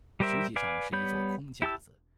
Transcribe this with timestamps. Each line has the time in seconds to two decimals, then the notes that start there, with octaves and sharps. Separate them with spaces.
0.20 G3 G4 A#4 C5 E5
0.56 B4 D5 F5 G#5
0.92 G3 B3 C#5 B5 G6
1.62 E4 G4 A5 E6